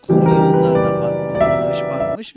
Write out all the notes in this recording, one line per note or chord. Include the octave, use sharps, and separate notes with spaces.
F#1 F#2 E3 G3 G4
A#4
G4
B4
D5
D5
E5
E5